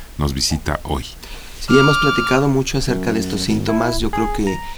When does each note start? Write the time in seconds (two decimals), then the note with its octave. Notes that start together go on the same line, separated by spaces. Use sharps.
1.70 D6 F6
2.88 F#2
3.50 G#1
3.69 E4
4.13 G#4
4.47 A#5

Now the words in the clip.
nos visita hoy? Sí, hemos platicado mucho acerca de estos síntomas. Yo creo que